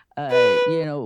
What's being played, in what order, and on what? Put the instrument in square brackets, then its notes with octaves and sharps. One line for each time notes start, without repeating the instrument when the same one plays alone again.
[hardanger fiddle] B4